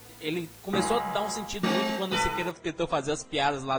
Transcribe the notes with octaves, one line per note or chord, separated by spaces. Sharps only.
C#2 F#3
F#3 G#3 C4
C2 A4 B4